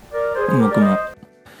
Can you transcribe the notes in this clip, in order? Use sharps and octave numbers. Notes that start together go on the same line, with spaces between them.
A#4 D5
G#4 C5
G#4 C5
G4 A#4
A#4 D5
C5 D#5